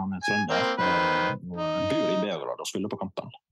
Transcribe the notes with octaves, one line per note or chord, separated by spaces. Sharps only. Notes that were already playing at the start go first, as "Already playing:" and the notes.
G#5
A#3 C4
D#3 B4 C5
D#4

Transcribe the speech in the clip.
Han er trønder eh, og bor i Beograd og skulle på kampen.